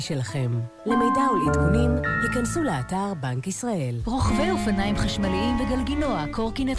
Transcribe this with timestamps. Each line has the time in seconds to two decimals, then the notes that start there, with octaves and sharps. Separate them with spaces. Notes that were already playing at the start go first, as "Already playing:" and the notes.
0.87 B3 C#4 F#5 C6 G6
1.45 D#2 D3 D5 F6
2.04 A1 E6 F6 A6 A#6
4.22 G#3 F4
4.80 A2 C#3
5.18 C#4 D#4
5.89 D4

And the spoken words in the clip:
שלכם. למידע ולעדכונים, היכנסו לאתר בנק ישראל. רוכבי אופניים חשמליים וגלגינוע, קורקינט